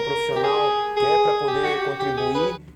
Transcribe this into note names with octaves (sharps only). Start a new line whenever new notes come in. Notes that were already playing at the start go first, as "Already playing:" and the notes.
Already playing: A#4
G4
G#4
G#4
G4
F#4
G4
G4
G#4
B4